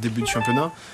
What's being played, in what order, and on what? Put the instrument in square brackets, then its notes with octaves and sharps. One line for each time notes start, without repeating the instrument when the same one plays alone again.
[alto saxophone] G#4
G5
D5
A5